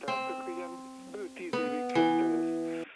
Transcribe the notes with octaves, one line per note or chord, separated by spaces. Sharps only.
C4
B3
E3